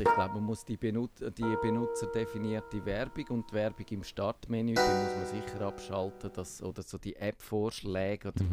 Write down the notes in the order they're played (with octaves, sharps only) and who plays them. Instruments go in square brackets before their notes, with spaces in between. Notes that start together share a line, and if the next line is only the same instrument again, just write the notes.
[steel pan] A#4
[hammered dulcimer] E4 A#4
[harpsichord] G3 D#4 F#4 B4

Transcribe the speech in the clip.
Ich glaube, man muss die, Benut die benutzerdefinierte Werbung und die Werbung im Startmenü, die muss man sicher abschalten. Das, oder so die App-Vorschläge oder mhm.